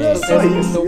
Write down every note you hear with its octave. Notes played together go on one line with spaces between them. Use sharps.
F5
F3 G#3 C4 D#5
C5
A#4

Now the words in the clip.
Não é Então tem só essa isso. questão...